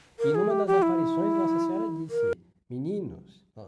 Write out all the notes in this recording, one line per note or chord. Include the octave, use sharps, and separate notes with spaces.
A#4
G#4
G4
G4
E4
A#4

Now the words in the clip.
e numa das aparições, Nossa Senhora disse: Meninos,